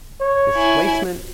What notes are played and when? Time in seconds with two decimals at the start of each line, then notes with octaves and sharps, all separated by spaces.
0.21 C#5
0.55 E4 G#5